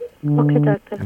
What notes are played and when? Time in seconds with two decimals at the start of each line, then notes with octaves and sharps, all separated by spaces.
0.24 D3